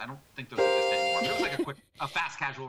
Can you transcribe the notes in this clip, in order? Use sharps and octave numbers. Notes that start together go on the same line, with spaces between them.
G4 A#4 C5 F5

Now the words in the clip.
I don't think those exist anymore, but it was like a quick a fast casual